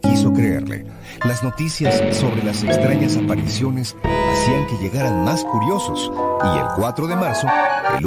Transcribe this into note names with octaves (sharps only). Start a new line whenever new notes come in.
G#2 C#4
D#5 C6 F6 A6
G1 G#2 A3 A#3 C#5 F#5
D#3 E3 F#3 A#3 C5 E5
D1 G#3 E4 B4 A#5
D#4 A#4 C5 G#5 A#5 G6
F5 A#5 B5
B3 B4
D4 F4
F4 B4 D#5 F#5 A5 B5
G5 G#5 A#5 D#6 F#6 G6
F#3 A#3 F4
E2 A3 G#5
D4 C#5 F#5 G5 A5 A#5
G#5 F#6
G4 A#4 D5 G5 F6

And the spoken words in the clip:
quiso creerle, las noticias sobre las extrañas apariciones hacían que llegaran más curiosos, y el 4 de marzo, el